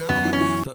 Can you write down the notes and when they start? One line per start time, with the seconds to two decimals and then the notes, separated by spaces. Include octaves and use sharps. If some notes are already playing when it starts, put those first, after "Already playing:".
Already playing: B4
0.09 F#2 B3
0.25 E3
0.33 C#4
0.41 E3